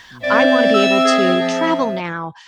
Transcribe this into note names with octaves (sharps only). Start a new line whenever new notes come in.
C4 D5 E5
E6
G#4
F3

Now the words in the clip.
Mm-hmm. I want to be able to travel now.